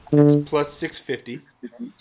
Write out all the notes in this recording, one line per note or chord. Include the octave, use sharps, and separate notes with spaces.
D3